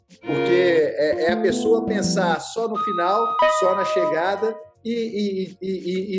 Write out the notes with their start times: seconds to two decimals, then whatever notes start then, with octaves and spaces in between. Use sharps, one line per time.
0.24 C#3 F4 A#4
1.13 F4
1.29 A3
1.50 B3
1.65 E4
1.88 G3
2.04 F3
2.75 D#6
3.39 D#5 B5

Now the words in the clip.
porque é, é a pessoa pensar só no final, só na chegada e, e, e,